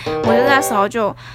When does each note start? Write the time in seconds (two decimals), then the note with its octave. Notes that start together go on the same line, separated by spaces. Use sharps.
0.06 D#3
0.24 B2 D3 G3
0.47 G#3 G4 C#5